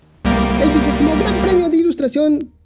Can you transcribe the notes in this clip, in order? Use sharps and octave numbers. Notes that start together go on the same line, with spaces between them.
C2 G3 A#3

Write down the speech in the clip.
El vigésimo Gran Premio de Ilustración